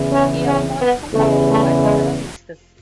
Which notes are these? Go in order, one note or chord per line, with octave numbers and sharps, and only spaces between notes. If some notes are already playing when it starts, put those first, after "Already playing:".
Already playing: E2 C#3 E3
C#4
C#4
B3
E2 C#3 E3 A3
A3
G#3